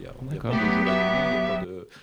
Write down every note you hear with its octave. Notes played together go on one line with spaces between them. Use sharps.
F#3 A3 B3 G4
E5